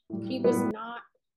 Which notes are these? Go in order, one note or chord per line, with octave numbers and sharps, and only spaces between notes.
A2 G3
A2 G3 B3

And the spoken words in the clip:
he was not